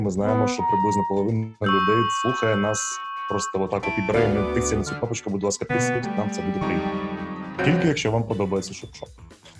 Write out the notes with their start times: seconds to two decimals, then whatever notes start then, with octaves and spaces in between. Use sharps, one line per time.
0.24 B3
0.59 A#5
1.64 C#6 E6 G6
3.83 A3 E4 D7
4.14 D2 B3 F#4 D5 F5
4.35 D6
4.86 D3 F6
5.70 B2 D3 A#3 B3
6.04 G3 A3 G4
6.61 F2 D3 F#3 G#3 D#4 C#6
7.58 C#2 F#3 C4 G6